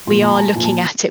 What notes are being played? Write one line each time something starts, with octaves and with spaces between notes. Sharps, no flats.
A#2 F3 C6
A#5
G#5
A5
A#2 F3 G#5
A5